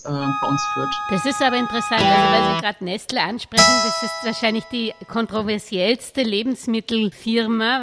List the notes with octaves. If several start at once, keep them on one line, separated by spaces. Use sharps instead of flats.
G#5 D#6
E2 E3 G3 B5
E5 G#5 B5